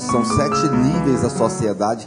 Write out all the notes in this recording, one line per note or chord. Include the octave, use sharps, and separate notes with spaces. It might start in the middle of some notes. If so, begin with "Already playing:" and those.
Already playing: B3
A2 C#6
G#3 D6
C#3 E6
C#2
E3
C#3
F#3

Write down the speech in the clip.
são sete níveis da sociedade